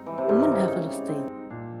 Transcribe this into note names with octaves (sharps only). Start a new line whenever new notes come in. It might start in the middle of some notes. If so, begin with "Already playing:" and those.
E3
C3
G2
D#3
C#3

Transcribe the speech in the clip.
ومنها فلسطين؟